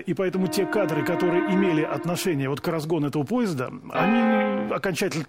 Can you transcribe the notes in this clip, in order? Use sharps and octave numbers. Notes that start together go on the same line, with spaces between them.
D#4 F4
B3 C4 G#4 G#5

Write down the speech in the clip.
и поэтому те кадры, которые имели отношение вот к разгону этого поезда, они окончательно